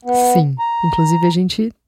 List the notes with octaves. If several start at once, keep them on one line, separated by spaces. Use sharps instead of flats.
B3
A#5